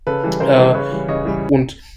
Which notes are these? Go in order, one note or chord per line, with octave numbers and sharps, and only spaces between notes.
C#3 A4 B4
E3 G3
C#3 A#4 C5
E3 G3
C#3 B4 C#5
E3 G3
C#3 C#5 D#5
E3 G3